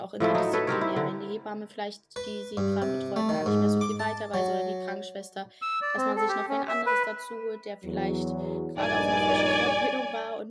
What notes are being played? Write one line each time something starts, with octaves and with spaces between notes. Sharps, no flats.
A2 F3 A3 E4
F#3 D#4
A4 B4 C#5
C4 G4 A#4 C#5
E4
D3
B4
G2
C3
A3
D#3
G#2
D6
A5
F#3
E6
D5
C4
A4
G4
C#4
E5
B4
E2 F#3
A#1 G2 D#4 D5 G#5